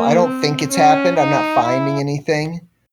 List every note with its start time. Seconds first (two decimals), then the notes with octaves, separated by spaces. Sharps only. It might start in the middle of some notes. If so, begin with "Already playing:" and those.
Already playing: A#3
0.25 C4
0.72 C#4
1.18 D#4
1.65 E4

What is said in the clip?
I don't think it's happened. I'm not finding anything